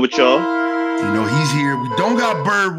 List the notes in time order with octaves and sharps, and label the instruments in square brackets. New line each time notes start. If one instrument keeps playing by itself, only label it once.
[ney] E4 [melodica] A#4 F5 C6
[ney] B5
[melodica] A4 B4 C5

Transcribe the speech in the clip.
with y'all? You know, he's here. We don't got Bird